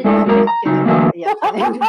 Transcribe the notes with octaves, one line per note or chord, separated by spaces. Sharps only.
G#3 A3 D4 E4 A4
F#3 G#3 A#4 A#5
A#5
C#3 F#3 D#4
D3 E3 F#3 A3 A#3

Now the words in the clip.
lite för mycket nu då egentligen.